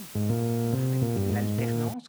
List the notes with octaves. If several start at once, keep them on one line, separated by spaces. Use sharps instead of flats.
G#2
A#2
C3
A#2
G2
G#2
A#2